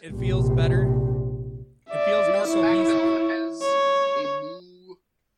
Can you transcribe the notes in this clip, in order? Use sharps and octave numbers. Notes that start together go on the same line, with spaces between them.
A#1 C3
D5 E5
E4 C#5
C#5